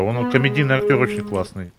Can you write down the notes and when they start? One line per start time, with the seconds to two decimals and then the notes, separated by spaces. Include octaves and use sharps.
0.14 B3
0.44 G#3
0.74 G#3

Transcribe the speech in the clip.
Он комедийный актер очень классный.